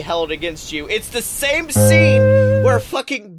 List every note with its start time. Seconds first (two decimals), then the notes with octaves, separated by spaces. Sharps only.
1.76 G#2 C5